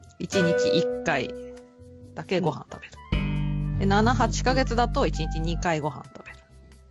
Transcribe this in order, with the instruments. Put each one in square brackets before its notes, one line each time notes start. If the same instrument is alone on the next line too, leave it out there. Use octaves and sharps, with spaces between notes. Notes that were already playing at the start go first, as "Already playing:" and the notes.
[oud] B3 B4 D5
[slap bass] G1 D3